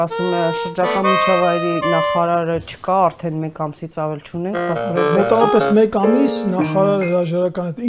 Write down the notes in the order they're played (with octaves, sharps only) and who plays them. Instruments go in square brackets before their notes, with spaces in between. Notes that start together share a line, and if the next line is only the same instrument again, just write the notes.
[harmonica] A#4
A3 B3 D5
C5 D#5 C#6
D#5
D5 C6
[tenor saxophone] F3
A#2
D3
A#2
G#4
C#3
[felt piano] A#3 G#4 A4 C5 D5
D#3 D7
C7 D#7